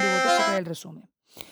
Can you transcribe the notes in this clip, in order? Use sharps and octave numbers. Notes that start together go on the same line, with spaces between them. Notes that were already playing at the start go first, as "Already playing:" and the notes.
Already playing: C4
F4
E4